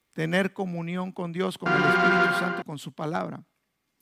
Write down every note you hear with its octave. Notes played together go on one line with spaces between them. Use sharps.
F3 F#3 B3 F4 G4 F5